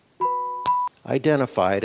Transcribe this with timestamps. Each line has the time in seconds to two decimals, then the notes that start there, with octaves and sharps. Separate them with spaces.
0.20 F#4 B4 B5
0.67 B5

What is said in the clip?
identified.